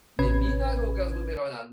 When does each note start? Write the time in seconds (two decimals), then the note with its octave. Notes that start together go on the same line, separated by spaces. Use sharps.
0.19 A1 C3 C#4 B4 G#6